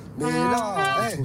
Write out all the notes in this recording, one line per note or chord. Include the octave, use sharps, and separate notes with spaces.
B3
G4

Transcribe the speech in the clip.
mais là,